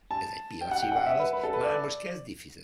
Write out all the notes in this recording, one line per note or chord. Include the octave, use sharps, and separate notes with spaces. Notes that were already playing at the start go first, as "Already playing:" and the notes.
A5
G5
F#5
G5
F#5
E5
B4
B4
A4
B4
D5